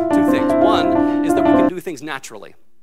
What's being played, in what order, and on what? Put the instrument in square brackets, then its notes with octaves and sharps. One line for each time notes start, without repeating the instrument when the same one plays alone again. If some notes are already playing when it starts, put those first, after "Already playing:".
Already playing: [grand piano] E4 F4
D4
C4
D4
E4
F4
E4
E4
D4
F4
E4
D4
C4